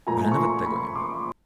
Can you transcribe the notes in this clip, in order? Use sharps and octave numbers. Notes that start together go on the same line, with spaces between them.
A#2 F3 A3 G#5 A#5
C#6
A#5 C6
B5 C#6
C6 D6